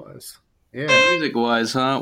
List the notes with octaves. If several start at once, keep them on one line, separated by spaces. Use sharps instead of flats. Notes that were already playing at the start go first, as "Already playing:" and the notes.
C5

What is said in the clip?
Wise? Yeah, music wise, huh?